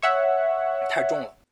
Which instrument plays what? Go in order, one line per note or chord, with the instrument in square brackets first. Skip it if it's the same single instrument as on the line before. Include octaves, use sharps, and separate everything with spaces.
[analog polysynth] C#5 E5 F#5